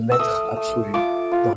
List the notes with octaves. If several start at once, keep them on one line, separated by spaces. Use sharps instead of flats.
E6
A3 D#6
A3
F4 D6
F4